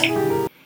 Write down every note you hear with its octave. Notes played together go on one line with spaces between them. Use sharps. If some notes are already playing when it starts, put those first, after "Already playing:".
Already playing: B2 E4
G#4
G3 G4
A#4